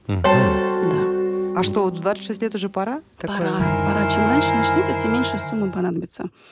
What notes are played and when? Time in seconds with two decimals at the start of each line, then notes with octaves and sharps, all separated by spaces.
0.24 G3 C4 F#4 A4 A#4 C5 C#5 A5
3.60 F#2 D3 D#3 G3 E4 A#4 C5 G#5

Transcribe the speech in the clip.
Мгм. Да. А что, вот в 26 лет уже пора? Такое? Пора, пора. Чем раньше начнете, тем меньше суммы понадобится.